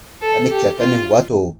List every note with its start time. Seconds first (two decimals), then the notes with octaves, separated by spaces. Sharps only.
0.22 A4
0.50 G4
0.79 F4